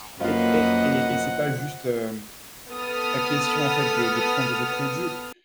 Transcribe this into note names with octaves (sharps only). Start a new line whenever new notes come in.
F#2 F3 A#3 F4 B4 D#5 F#5
B3 A4 D#6 F6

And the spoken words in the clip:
Et, et, et, c'est pas juste euh, la question en fait de, prendre votre dû.